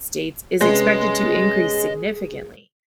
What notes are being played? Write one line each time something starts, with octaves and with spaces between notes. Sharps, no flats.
C3 G#3 B3 C#4 G#4 D#5 C6